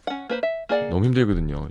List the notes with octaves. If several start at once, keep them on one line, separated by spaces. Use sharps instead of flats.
C#4 F#5
A#3 B4 C5
E5
A#3 G#4 D5 F#5